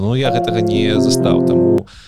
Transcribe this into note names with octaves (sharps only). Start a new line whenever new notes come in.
F3 C#5 F5
F3
C3
C3
F3
F3